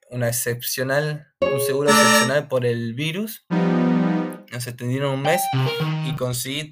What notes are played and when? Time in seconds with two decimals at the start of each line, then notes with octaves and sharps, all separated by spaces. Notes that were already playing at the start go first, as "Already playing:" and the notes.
1.42 G#4 C#5
1.88 A3 D4 D5 A#5 E6
3.50 F3 G3 B3 D#4
5.25 G5
5.53 C3
5.66 A#4
5.80 D#3